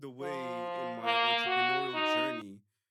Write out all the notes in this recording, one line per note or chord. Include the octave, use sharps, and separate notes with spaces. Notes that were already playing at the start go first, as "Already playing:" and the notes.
F3
A#3
F#4
D#4